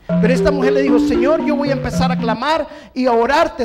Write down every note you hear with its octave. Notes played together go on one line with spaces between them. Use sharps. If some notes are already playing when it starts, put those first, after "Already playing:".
F3
G4
G#4
D4
F4
B3
D3
F3
B3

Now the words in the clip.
Pero esta mujer le dijo, Señor, yo voy a empezar a clamar y a orarte,